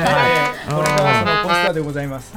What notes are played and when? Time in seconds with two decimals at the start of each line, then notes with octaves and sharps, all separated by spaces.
0.16 B3
0.82 B3
1.04 A3
1.25 G#3
1.47 F3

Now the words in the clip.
はい、えーこれがそのポスターでございます。